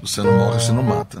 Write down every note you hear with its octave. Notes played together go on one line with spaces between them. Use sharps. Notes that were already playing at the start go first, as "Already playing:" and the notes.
A#2 A#4
G#4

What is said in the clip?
você não morre, você não mata,